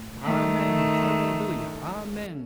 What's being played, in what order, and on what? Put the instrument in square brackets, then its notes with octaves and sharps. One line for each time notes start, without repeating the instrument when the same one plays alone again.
[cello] D#3 A3